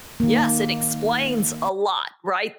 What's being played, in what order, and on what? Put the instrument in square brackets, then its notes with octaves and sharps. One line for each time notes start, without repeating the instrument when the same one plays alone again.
[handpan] D#3 A#3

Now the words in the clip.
Yes, it explains a lot, right?